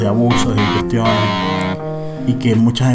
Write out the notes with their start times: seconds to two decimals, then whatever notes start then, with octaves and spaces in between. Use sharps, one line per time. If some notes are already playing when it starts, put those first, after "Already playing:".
Already playing: F#3 A#3
0.30 G#2 C4
0.58 F#2
0.68 F2 F3
1.05 F#2 G#3
1.42 D#3
1.80 D#3
2.17 C3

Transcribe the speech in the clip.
de abusos y cuestiones y que muchas